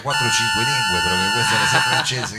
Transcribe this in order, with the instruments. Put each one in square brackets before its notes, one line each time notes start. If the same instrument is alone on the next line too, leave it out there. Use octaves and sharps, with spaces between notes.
[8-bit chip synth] A5 F6 F#6